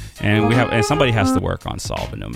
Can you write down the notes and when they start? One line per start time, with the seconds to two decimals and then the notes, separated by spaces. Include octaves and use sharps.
0.32 G#4
0.42 A#3
0.53 C4
1.16 C4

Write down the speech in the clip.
and we have and somebody has to work on solving them.